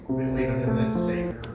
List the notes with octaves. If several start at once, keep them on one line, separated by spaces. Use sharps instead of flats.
C3
C3
A3
F3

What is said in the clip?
believing him as a savior.